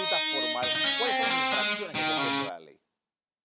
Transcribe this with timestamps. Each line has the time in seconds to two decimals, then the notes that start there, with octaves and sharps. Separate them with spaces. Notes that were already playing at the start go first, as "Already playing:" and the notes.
Already playing: D#4
0.64 D#4
0.76 D#4
0.86 C#4
1.07 C4
1.22 A#3
1.30 C4
1.52 G#3
1.95 D#3
2.18 C#3